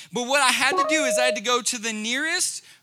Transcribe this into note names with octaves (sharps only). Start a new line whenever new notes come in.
F#4
C#5
D#5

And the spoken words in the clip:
But what I had to do is I had to go to the nearest